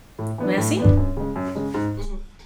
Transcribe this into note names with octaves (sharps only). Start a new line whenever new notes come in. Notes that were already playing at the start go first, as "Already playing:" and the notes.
A2
E3 B3 D4
A2
E3 B3 D4
F#2
C#3 G#3
F#2
C#3 G#3
G#2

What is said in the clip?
Não é assim? Uhum.